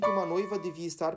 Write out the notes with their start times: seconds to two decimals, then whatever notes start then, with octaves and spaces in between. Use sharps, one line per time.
0.02 D5 B5 C#6